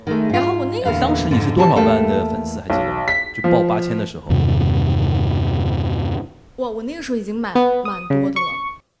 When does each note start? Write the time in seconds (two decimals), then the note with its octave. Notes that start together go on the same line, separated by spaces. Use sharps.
0.07 D#3 G#3 A3
0.29 G#2 F4
0.85 E2 A#2 D3 F5
1.31 F2 G#2 D3
1.57 B2 E3 G4 C5 A5
1.76 E2 A3 A#3 A4 F5 G5
2.70 B1
3.08 B6
3.44 F3
4.30 E2 G2 C3 D#3
7.55 B3
7.85 D#6
8.10 C#3
8.36 C#6